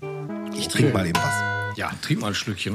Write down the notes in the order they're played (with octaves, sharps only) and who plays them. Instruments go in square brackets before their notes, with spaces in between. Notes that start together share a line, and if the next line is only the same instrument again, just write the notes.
[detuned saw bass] D3 [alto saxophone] G4
[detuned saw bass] G#3 [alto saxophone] E4
[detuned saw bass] G#3 [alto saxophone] D#4
[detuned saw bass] G#2 [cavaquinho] B4 [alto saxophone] F5